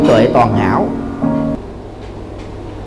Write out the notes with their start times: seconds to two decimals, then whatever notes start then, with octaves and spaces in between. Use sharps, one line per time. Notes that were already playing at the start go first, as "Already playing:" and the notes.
Already playing: D#2 D#3 G#3
0.52 D#2 C#3 F#3 A#3
1.22 D#3 A#3 C#4